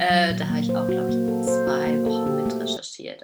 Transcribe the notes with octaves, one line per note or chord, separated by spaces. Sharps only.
F#3
A#2
A#3
C5
F#4
A#3
A4
C5
F#4
A#3
A4
G4
A3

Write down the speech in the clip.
Äh, da habe ich auch, glaube ich, zwei Wochen mit recherchiert.